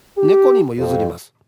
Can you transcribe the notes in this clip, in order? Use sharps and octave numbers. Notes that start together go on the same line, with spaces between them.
G4
F2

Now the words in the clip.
猫にも譲ります。